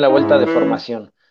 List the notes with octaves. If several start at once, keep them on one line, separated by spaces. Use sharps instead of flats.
D#4
G#2 E4
E3
C#4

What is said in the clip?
la vuelta de formación.